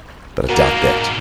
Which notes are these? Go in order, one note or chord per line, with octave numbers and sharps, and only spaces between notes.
G#2 B2 A#3 F#4 A#4 F#5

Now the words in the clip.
but I doubt that.